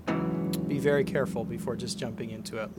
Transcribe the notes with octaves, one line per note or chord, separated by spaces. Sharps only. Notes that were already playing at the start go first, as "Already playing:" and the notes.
G#2 C#3 E3 F#3